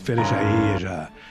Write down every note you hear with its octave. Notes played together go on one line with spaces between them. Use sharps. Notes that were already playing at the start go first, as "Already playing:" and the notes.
G2 D#3 G#3 C#4 A#5